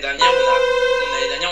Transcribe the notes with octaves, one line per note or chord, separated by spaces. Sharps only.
B4 C5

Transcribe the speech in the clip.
dernière. On a L'année dernière,